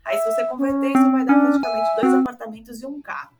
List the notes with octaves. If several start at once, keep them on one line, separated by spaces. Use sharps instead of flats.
E5
C#4
C4
C#4 D4
E5 G#5
C4 F#4